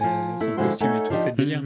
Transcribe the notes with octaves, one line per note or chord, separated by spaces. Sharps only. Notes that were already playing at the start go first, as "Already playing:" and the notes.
F3 G#5
A3 E4 A4
D3 F3 G#3 E4 F#4 C5
A3 D#4 A4 C#5 F#5 G#5
F3 D4 D#4 G4 D#5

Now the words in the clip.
son costume et tout, c'est délire, Mhm.